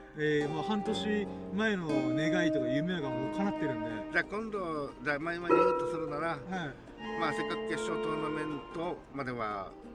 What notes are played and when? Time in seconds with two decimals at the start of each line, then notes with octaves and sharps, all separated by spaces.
0.41 G4
0.85 F#2
1.89 D#4
3.01 D#4
5.49 F4 A#4 B4
7.00 A3 G#5 A#5 C6
7.71 F4 A#4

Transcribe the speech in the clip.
えー、まあ半年前の願いとか夢がもう叶ってるんで。はい。じゃあ今度、じゃあ前々言うとするなら、まあせっかく決勝トーナメントまでは、